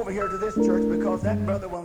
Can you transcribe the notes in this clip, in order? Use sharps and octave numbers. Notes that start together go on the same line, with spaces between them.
E6
A3 D4 E4 A#4
G2 G#3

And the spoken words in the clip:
over here to this church because that brother will